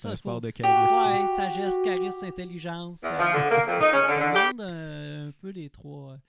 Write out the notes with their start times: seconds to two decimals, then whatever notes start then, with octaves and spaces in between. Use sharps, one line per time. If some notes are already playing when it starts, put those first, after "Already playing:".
0.63 F#4 G4
3.03 E2
3.20 F3
3.33 D3
3.50 A#3
3.67 F2
3.81 D#4
3.93 C#4
4.08 D3
4.20 D3
4.35 G4